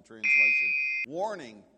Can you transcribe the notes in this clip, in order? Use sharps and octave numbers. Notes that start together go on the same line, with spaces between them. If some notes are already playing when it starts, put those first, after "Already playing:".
C7 D7 D#7